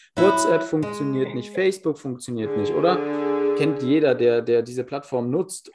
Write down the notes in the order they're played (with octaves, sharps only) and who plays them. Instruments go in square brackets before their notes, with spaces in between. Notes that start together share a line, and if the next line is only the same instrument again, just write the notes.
[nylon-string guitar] F#3 E4
G#3
[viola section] D3 G#4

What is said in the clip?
WhatsApp funktioniert nicht, Facebook funktioniert nicht, oder? Kennt jeder, der, der diese Plattform nutzt.